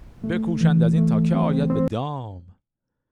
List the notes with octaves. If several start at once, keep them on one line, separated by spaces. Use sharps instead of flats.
A3
E3
A3
C4
C4